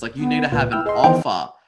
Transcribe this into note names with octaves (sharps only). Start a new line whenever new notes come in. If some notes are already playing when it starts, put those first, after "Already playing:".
B3
C#2 A#2 F4 B4
E4 G5 E6 F6
G#4 D#5 C6
D#3 E3 B3 C5 G5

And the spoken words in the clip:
Like, you need to have an offer